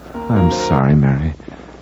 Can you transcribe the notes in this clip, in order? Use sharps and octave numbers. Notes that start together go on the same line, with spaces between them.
D#2 A#4
D#3 F#3 A#3 A#4
D#2 C5
A#4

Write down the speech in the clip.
I'm sorry, Mary.